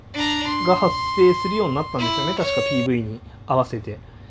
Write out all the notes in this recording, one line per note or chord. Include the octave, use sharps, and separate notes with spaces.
D4 A#5
C6
E4
C#5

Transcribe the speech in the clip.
が発生するようになったんですよね確か PV に合わせて。